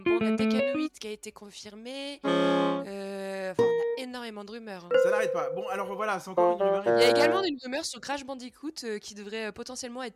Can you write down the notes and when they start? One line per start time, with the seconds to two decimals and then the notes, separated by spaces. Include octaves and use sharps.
0.06 F4
0.21 A3
0.39 A3
0.59 C#5
0.74 D#4
2.25 F3 G#3 C#4
3.59 A#4
4.91 B4 C5
6.37 F3
6.60 G3
6.86 A#2